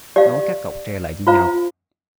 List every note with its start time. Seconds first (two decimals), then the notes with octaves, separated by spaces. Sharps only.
0.16 G4 D5 F5
1.27 F4 C5 F5 A#5